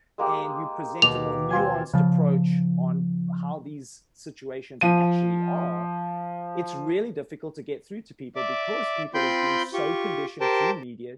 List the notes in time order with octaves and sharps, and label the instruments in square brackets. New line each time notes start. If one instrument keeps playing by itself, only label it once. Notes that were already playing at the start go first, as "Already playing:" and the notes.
[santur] G#3 A#3 G4
[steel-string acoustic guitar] D#2 B2 [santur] D6 [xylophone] F7
[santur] C4 F4 G#5
[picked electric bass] C#3 F3
[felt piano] F3 D#7
[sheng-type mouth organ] D5 E5 D6
C4 F4 G5 B5 C6 G6
F4 G4 C#6
G4 A#4 C5 G5 A5